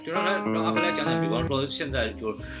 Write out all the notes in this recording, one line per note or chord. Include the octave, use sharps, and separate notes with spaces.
G#3
A2
D#4
E3